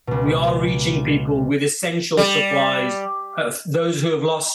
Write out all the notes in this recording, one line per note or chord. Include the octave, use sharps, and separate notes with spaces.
C#2 B2
G3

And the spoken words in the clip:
We are reaching people with essential supplies. Uh, those who have lost